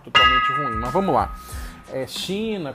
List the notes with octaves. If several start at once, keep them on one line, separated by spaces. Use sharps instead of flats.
D#6 G#6 B6 C7 E7 F7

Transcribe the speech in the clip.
totalmente ruim. Mas vamos lá. É China,